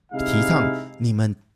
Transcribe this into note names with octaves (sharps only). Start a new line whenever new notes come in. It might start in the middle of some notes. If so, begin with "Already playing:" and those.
C3 G#3 D#4 E4 F5